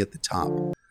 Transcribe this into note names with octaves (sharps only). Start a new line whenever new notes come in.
D3 F3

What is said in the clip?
at the top.